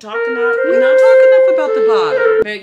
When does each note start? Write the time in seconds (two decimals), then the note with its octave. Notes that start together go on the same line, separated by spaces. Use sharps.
0.14 A#4
0.35 A#4
0.57 C5
1.66 A4
2.11 C5
2.18 A#4
2.25 A4